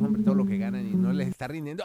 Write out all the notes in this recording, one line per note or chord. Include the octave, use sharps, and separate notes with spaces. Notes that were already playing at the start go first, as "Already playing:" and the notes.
Already playing: G#3 A3
G3
F#3